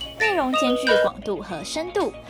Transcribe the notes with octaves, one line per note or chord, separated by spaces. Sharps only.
F#7
A6 A#6 D7 E7 F7
D#5 D#6 E7 F7
B4 G7
A#4 B4 D#5 B5 F#6 G6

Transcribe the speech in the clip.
内容兼具广度和深度，